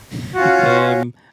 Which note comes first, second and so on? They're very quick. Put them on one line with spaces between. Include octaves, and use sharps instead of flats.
F#4 F4 C#4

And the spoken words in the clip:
ähm,